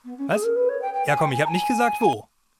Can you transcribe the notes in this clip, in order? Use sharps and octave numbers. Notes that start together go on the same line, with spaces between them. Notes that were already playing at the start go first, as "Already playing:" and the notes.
B3
C#4
G#4
A#4
B4
C#5
G5
G5
G#5
G5
G#5
A#5
G#5